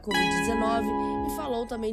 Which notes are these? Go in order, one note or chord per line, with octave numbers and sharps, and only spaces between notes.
C#2 G#5 B5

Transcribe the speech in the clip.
Covid-19 e falou também